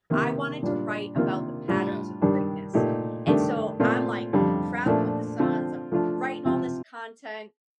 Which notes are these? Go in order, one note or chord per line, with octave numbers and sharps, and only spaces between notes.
C3 D#3 A#3
A#2 G3 D4 F4
C3 D#3 A#3 D4 F4
A2 G3 D4 F4
G2 D#3 G3 D4
A#2 A3 D#4 G4
G2 D#3 A3 D4 G4
A#2 A3 C4 F4
F2 D3 G3
A#2 F3 A3 D4
D3 F3 C4 F4
F3 A3 D4 F4
C3 F3 C4 F4